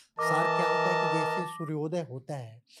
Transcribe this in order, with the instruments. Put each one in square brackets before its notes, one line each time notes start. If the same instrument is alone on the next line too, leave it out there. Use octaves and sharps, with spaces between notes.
[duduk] E3 [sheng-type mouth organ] A#4 D#5 [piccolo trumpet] A5 [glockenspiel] D6 A#6